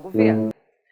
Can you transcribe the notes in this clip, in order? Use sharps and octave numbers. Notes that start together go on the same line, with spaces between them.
A2